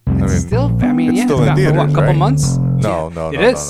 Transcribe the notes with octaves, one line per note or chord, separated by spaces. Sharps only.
C2 F2 G3
A#1
B3 C4 D4
D2 D3 B3
F1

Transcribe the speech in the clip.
It's I mean, still. I mean, it's yeah, still it's in out for what, theaters, couple right? months. no, Yeah, no, it no, is.